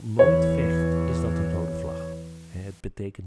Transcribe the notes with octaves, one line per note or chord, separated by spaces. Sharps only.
E2 E3 C#5